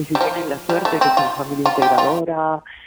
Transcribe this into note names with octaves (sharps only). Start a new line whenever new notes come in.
G3
F3
G3
A3
C4
F4
F4
G4
F4